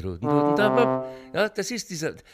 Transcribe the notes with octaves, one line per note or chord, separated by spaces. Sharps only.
D3
C3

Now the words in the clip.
ja, das ist dieser,